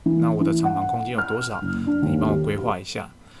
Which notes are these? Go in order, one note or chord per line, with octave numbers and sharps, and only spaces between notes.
E3
E3
F#5
F6
F#1
D4
D#2
G4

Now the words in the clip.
那我的厂房空间有多少？你帮我规划一下。